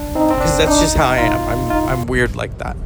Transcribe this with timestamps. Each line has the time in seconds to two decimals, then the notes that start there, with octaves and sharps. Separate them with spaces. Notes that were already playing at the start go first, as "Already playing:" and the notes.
Already playing: D4
0.15 C4 D#4
0.30 C4
0.41 D4
0.67 D4 D#4
1.18 D#4 F4
1.70 D#4 F4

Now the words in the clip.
Because that's just how I am. I'm I'm weird like that.